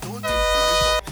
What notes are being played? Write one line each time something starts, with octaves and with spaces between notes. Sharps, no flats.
B4 D#5